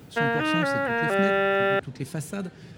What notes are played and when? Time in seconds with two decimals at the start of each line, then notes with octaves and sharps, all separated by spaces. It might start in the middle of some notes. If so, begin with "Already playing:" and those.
0.16 A#3
0.40 D#4
0.63 C#4
0.87 A#3
1.10 G3